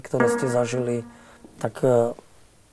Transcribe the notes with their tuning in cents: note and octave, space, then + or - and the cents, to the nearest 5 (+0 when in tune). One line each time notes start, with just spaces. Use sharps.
A#3 +25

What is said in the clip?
ktoré ste zažili tak e,